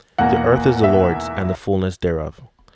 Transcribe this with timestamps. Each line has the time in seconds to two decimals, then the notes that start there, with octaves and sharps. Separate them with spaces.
0.18 E2 B2 A#3 F#5
0.84 E5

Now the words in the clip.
The earth is the Lord's and the fullness thereof.